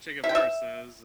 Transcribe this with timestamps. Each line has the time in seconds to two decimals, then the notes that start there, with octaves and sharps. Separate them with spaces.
0.24 E5
0.29 G5
0.35 E5